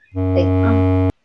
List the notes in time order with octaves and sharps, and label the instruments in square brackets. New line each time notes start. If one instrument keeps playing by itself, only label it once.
[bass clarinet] F#2